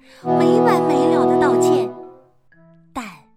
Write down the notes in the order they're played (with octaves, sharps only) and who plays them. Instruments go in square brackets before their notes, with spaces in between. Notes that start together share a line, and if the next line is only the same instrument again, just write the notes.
[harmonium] B2 E3 B3